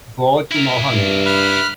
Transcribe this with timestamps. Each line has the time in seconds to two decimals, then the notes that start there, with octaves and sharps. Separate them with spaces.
0.52 E4 A#4
0.92 G2
1.26 B5 F6 F#6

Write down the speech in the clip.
volte novamente.